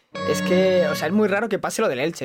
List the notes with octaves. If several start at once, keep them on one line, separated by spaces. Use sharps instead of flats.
G2 D#3 F#3 C#5
A#2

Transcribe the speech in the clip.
es que, o sea, es muy raro que pase lo del Elche.